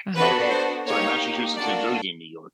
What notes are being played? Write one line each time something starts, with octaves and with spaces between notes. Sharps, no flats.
B3 D4 F#4 A4 B4
C5
A#3 D#4 G4 C#5
A#3 D4 F#4 A4 D5